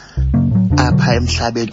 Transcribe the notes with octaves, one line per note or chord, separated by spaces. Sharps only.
C2
D1 F#2 C#3 A#3
A2 F#3
E2 C#3 D4
B2 D3 F#3
E1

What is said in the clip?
apha emhlabeni